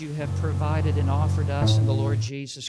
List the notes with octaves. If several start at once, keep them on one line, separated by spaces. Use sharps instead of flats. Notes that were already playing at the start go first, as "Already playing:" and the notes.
F#1 A#2
A2